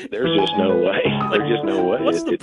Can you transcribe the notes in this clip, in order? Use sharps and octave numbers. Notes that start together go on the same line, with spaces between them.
E3
G#5
G#2
B4
C#2
D#6
D3
E4
G5
E4